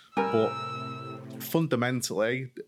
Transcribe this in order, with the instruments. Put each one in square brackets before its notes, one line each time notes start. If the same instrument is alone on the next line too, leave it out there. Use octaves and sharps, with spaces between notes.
[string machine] A2 C3 [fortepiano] G3 A#4 [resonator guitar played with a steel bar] G#5 [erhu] E6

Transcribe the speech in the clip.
But fundamentally,